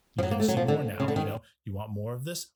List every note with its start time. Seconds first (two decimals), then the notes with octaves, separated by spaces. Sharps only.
0.18 F3
0.23 F#3
0.31 A#3
0.40 A3
0.48 F#3
0.57 F3
0.68 D3
1.00 C#3
1.08 D3
1.16 D#3